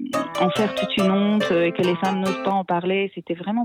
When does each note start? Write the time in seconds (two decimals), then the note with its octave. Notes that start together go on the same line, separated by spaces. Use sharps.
0.13 E3 C#5 D#5
0.35 D5 E5
0.56 A3 C4 E5 F#5
0.77 D#5 F5
0.99 E3 D5 E5
1.40 A3 C4 C5 D5
1.83 E3 A#4 C5
2.05 G#4 A#4
2.25 A3 C4 G4 A4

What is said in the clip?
en faire toute une honte et que les femmes n'osent pas en parler, c'était vraiment